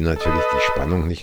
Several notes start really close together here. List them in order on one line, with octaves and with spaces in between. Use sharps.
A4 D#5 B4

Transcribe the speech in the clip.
natürlich die Spannung nicht